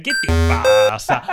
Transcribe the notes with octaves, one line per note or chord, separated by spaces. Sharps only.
G6
E2
C5